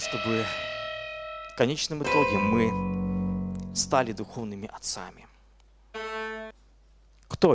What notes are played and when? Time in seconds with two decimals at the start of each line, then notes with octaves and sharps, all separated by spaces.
0.02 D#5 E5
2.04 F#1 F#3 B4 C5
5.94 A3